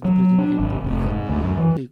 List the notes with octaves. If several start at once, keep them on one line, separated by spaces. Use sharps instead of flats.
F#3
D4
G#1
F1
G#2
D2
F#2
E3